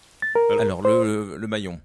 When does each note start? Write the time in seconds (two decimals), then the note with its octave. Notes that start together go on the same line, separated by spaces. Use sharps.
0.22 A6
0.35 A#4
0.85 C5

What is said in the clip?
Alors, le, le, maillon.